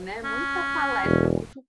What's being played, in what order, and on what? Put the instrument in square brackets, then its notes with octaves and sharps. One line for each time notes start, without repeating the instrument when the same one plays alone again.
[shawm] C#4
[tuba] E1